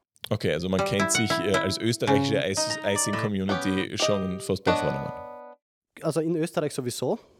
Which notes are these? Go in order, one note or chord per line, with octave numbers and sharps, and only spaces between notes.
G3
E4
F#5
E4
E4
C#3
D#4
A#5
D5
A2
B3 C#4 G4
G4 D#5
B3 D4 C#5 D#5 F#5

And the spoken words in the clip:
Okay, also man kennt sich äh, als österreichische Icing-Community schon fast beim Vornamen. Also in Österreich sowieso.